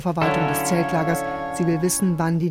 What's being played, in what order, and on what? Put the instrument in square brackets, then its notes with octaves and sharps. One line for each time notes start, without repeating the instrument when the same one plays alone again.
[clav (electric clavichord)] D3 F#3 [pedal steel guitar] C#4 E4 A4 [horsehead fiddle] C#5 [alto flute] F5